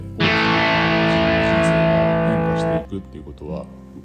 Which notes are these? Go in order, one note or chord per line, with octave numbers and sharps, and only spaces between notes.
E3 A3